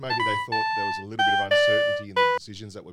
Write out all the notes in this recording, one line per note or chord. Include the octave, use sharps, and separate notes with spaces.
A5
B5
A5
G5
D5
B4